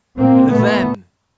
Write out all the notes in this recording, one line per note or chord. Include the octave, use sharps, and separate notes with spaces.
A#2 A#3 C4
A#2 A3 B3